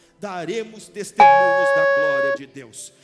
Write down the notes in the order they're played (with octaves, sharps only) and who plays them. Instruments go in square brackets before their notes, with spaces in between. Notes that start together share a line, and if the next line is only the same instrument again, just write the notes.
[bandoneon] C#5 [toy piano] G#5